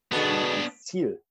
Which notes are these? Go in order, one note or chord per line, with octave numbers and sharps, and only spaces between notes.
B2 D3 B3 D4 G#4 A4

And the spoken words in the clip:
ähm, ans Ziel?